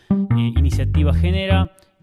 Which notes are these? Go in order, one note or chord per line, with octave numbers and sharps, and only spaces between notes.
G3
A#2
D#2
G1
E2
F2